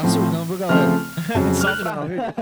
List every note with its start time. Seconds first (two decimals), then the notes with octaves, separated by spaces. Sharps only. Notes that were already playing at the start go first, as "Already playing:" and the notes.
0.03 A2 F3 C4
0.69 C#3 F3 A3 C4 F6
1.35 F2 C#3 F#3
1.61 F6
1.67 F#6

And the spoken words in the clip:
Dá sujo não, viu, galera? Só pra...